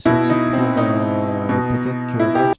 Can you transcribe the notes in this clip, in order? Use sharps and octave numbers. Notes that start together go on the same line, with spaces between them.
B2 E4
D#4
C4
D#4
B2
E4
G4